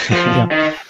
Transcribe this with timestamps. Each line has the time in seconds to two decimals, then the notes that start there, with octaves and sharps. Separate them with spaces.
0.12 F3
0.51 D#3